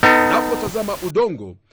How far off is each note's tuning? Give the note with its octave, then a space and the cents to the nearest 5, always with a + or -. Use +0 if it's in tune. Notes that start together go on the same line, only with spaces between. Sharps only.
B3 +30 D#4 +0 A4 +35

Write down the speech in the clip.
anapotazama udongo